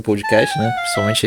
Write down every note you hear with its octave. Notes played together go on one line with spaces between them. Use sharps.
A5
G#5
G5
F#5
F5
E5